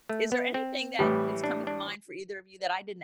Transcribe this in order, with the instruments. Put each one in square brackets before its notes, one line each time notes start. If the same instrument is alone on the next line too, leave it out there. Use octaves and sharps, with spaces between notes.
[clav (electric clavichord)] A3
B3
C4
[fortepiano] A2 E3 G3
[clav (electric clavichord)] D4
D4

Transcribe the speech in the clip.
is there anything that is coming to mind for either of you that I didn't